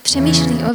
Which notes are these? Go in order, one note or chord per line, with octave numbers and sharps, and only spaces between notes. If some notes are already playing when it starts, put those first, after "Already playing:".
E2 C#3 E3